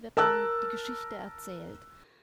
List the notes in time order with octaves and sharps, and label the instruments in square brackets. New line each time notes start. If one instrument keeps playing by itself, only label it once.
[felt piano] A#4 A5 E6 F#6